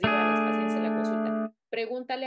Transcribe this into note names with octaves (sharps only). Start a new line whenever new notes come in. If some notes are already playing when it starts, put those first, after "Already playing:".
A3 D4 G#4